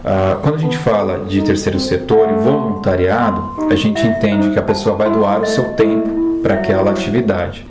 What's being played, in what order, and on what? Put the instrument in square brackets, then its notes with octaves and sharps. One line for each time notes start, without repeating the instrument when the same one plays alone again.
[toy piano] G4
[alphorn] B3 [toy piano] A5
[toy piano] A4
[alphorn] D#4 [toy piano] A4
[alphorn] C4 [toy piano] F#4
[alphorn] A3 [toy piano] F#5
[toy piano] C6
B4
C6
[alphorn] D#4 [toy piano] G4
[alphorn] E4 [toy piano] E5
[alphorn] D#4 [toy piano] C5
[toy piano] A5
[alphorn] E4 [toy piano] C6
[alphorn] A3 [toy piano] D#5
[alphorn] A3 [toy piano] E4
[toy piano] E4
[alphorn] F#3 [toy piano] E5
[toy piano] C5